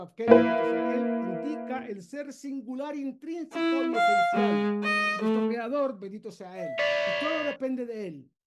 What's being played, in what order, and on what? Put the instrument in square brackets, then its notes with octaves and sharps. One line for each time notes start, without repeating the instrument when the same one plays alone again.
[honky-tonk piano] A#3 E4 B4
[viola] E4
F5
G#3
D#5
A3
[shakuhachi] E5
[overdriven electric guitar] B4 C#5 [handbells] D5